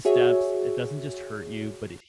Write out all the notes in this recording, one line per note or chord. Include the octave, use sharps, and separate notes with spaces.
F#4 G#4 C#5 E5